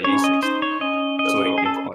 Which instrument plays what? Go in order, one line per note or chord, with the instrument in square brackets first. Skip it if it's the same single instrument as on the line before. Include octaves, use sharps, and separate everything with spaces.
[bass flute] C#4 [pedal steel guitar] C#5
[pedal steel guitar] D#5
[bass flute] D#4 [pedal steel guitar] C5
[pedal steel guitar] C#5
[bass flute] C#4 [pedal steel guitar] D#5
[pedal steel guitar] D#5
G#4
A4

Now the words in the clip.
J60. Så enkelt var